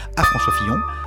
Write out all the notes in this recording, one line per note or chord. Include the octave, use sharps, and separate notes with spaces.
D6 D#6 A6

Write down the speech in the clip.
à François Fillon,